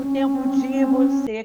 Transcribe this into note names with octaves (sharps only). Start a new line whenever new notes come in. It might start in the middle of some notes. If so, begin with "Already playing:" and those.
Already playing: C#4
C4
C#4
C4
C#4
C4
C#4